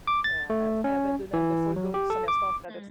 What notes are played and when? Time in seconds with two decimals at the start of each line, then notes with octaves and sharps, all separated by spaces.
0.07 D6
0.24 A6
0.50 A3
0.84 C#4
1.33 E3
1.76 F#3
1.94 G4
2.10 A4
2.28 D6